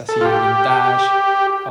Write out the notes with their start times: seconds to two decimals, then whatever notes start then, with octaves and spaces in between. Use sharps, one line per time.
0.09 A4
0.21 F4
0.25 G4